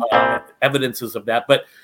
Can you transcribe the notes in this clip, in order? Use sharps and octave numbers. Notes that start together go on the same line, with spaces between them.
C2 A#2 G3 C4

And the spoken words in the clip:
uh, evidences of that but